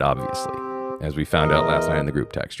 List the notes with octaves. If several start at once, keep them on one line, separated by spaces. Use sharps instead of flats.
C4 G4
E2 A#4 D#5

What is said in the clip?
obviously. As we found out last night in the group text,